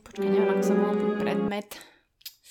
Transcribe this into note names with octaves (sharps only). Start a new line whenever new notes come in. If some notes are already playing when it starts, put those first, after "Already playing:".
F#3 G3 B3 D4 G4
G#3 G#4
F3 G#3 C#4